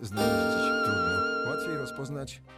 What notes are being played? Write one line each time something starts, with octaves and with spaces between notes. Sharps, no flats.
A#3 C#4 D#4 G4 A4 A#4 F6